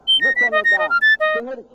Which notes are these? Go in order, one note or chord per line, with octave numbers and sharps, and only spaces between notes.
G7
A#6
B6
D#5
A#6
D#5
F6
A6
D#5